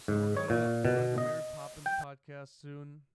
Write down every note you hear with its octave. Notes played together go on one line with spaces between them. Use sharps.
G#2
C#5
A#2
B2
D#5
G5